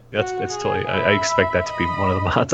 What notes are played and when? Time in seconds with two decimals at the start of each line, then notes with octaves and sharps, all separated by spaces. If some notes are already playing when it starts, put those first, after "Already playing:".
0.16 F#4
0.50 G#4
0.88 E5 B5
1.65 D#5 B5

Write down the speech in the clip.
That's that's totally. I, I expect that to be one of the mods.